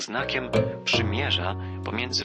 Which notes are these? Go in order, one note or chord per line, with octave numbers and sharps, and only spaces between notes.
B1 C5 C#5
A2 C4 A#4
F#2 A#2 E4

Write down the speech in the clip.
znakiem przymierza pomiędzy